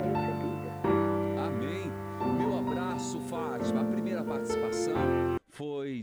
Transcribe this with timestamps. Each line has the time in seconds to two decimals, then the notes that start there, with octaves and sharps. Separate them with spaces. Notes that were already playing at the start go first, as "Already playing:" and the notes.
Already playing: G2 D3 F3 A3 D4 F5
0.15 A5
0.84 G2 E3 G3 D4 A#5
2.20 E2 C3 G3 A5
2.40 A5
2.44 A#5
2.67 A#5
2.90 A5
3.35 A#4
3.59 A#2 F3 A3 D4
4.27 A#4
4.50 A4
4.72 F4
4.95 F2 C3 F3 G4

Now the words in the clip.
recebida. Amém. Meu abraço, Fátima. A primeira participação foi